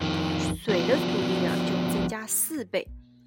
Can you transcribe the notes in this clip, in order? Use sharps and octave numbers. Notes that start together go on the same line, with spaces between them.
F2 D#3
F3 B3 D4 F4 F#4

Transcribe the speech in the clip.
水的阻力呢就增加四倍。